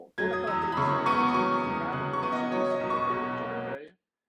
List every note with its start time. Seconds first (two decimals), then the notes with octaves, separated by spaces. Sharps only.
0.18 F#3 G#6
0.33 D#6
0.47 E2 E6
0.62 D#6
0.72 B5
0.77 C#3 C#6
1.06 B3 C#6
1.28 D#6
1.34 F#3 C#6
1.63 E2 D#6
1.93 C#3 F#6
2.13 C#6
2.23 B3
2.32 D#5
2.51 F#3 C#5
2.71 D#5
2.80 B1
2.90 C#6
3.10 B2
3.39 A#3